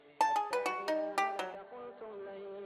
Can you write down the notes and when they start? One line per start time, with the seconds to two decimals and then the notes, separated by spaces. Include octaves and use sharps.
0.21 A5
0.36 G#4
0.53 B4
0.66 F#4
0.88 D#4
1.18 G4
1.39 F#3